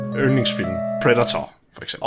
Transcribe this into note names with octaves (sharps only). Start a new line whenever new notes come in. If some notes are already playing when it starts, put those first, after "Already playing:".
Already playing: B2 G#3 C#5
D5
D5
D#5
E5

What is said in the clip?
yndlingsfilm, Predator, for eksempel.